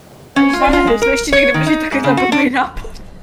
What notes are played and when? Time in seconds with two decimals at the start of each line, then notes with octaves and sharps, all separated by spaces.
0.36 C#4
0.53 F4
0.73 F4
0.87 G#3
1.02 A#4
1.32 C#5
1.54 D#3
1.66 D#4
1.92 G#2
2.04 C#3
2.17 F#4
2.32 D4